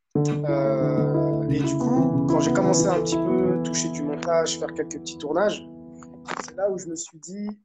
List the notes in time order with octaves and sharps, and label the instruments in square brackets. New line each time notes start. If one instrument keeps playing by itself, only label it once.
[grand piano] D3
D3
E4
A3
D3
D3
E4
A3
C#3
E4
B3
E3
C#3
E4
B3
E3
E3
A4
E4
B3
E3